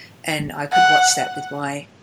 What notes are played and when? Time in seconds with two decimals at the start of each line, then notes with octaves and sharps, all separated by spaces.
0.72 F#5